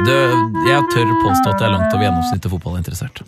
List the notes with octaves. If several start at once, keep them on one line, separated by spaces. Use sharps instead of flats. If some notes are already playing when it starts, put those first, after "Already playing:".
Already playing: F4
E4
E4
F4
E4
F4
E4
C4
G3
G3
A3
B3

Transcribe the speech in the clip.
Det, jeg tør påstå at jeg er langt over gjennomsnittet fotballinteressert.